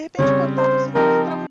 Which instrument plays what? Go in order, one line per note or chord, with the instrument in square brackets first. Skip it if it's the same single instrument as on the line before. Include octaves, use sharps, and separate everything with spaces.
[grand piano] C#3 G3 C4 [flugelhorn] C#5
[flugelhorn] C5
[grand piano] F3 C4 D#4 G4 [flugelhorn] A#4